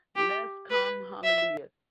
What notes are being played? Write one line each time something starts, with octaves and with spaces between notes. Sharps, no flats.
G4
B4
E5